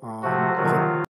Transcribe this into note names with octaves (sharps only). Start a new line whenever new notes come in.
C3 F3 A3 F#4
C3 D#3 F#3 F4